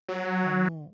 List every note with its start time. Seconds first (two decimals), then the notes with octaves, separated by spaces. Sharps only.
0.09 F#3